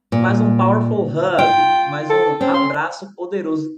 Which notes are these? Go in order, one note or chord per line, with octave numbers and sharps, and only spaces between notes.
A#2
F4 G5
A4
C4 C#4
C6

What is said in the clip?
mais um powerful hug, mais um abraço poderoso.